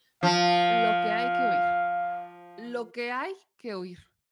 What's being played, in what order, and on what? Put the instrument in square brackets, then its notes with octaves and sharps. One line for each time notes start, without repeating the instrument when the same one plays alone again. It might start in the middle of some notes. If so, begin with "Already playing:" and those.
[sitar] F3 [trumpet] F5